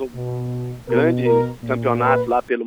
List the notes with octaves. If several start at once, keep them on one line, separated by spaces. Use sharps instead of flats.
B2
B2 A#4
A#4
A#2
B4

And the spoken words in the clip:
um, grandes campeonatos lá pelo